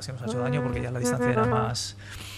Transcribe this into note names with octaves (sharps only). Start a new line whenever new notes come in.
A3
B3
B3
B3
A3
B3
A3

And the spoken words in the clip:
es que nos ha hecho daño porque ya la distancia era más,